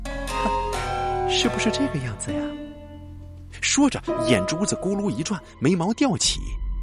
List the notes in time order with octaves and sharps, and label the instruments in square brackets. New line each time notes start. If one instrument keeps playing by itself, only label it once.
[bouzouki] C#4
G#4 C5 A#5
B2 F#5 G5
B2 A3
[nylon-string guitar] D4
[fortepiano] E4 D#5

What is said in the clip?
：“哼，是不是这个样子呀？”说着，眼珠子咕噜一转，眉毛吊起，